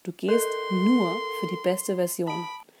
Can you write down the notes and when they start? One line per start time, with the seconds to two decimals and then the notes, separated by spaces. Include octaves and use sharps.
0.29 A4 A#4 C6
2.27 A5 B5 D7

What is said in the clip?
Du gehst nur für die beste Version.